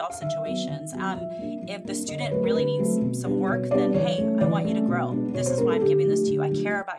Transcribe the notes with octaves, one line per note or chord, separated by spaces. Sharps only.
F5
D#3 E5
F#3 B3
D#3
F#3 B3
F3 E5
A#3 D4
F3
A#3 D4
D3 D#5
C#5
F#3 A3 C4 B4
A#4
D3 B4
F#3 A3 C4
B2
G3 B3 D4
B2 C#5
G3 B3 D4 D5
E3 C#5
A3 C#4
E3 D5
A3 C#4
B2
G#3 B3 D4
B2 C#5
C5
G#3 B3 D4 A#4
A4
D3 G4
F3 A3 D4
D3
F3 A3 D4